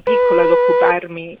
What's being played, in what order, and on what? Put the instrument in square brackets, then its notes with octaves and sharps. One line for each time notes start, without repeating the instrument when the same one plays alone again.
[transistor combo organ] B4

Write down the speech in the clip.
piccolo ad occuparmi